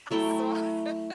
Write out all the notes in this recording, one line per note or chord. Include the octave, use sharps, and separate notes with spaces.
F#3 A3 E4 G5